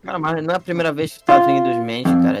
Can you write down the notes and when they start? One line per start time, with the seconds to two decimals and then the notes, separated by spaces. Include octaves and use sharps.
1.29 F4
2.05 F2